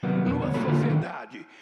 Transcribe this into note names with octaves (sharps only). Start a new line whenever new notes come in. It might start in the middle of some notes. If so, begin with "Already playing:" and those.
C3 D#3 F#3 G3 A#3 B3
F2 B2
D2 C#5
A3 A#3 F#4 A4 C#5 B5
D3 G3 A3 A#3 F4
D3 D#3